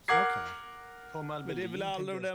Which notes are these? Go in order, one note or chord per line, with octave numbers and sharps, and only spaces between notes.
A#4 F#5 D6 G#6 C7